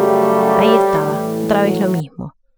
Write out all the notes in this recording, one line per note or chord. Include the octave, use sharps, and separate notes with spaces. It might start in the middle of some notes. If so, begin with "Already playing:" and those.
Already playing: F#2 C#3 F#3 G3 A3 G4
A2 E3 A3
F#3 F#4